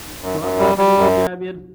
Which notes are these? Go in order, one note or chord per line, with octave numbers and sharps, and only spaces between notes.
F#2
F#2
G3
G3
F#2